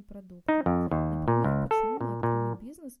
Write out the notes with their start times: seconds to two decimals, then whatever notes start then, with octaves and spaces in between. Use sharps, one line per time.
0.48 D#4
0.66 F2
0.91 D#2
1.28 A#2
1.44 C#2
1.71 A4
2.01 A#2
2.23 A#2